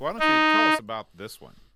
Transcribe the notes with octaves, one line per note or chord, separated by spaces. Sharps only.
D#4